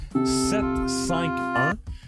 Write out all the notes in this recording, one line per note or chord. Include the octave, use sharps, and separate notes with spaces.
C3 A4
F4
F4
D5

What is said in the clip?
7-5-1.